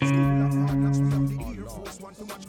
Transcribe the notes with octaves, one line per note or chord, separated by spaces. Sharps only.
C#3